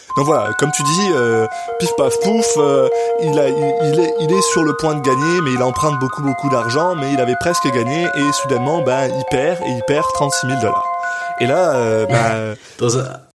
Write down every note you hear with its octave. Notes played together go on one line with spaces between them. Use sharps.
C6
F#5
F#6
F#5
C6
F#5
F#6
F#5
F5
A#4
A#5
A#4
F5
A#4
A#5
A#4
F5
A#4
A5
A#4
F5
A#4
A5
A#4
C6
F#6
D#6
F#5
C6
F#6
D#6
F#5
C6
F#6
D#6
F5
C6
F#6
D#6
F5
F5
F#6
C6
C#5
F5
F#6
C6
C#5
F#5
C5
A5
C5
F#5
C5
A5
C5
C6
F5
F#6
F5
C6
F5
F#6
F5
F5
C#5
A#5
C#5
F5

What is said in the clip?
Donc voilà, comme tu dis, euh, pif paf pouf, euh, il a, il, il est, il est sur le point de gagner, mais il emprunte beaucoup beaucoup d'argent, mais il avait presque gagné et soudainement, ben, il perd et il perd 36 000 dollars. Et là, euh, ben, dans un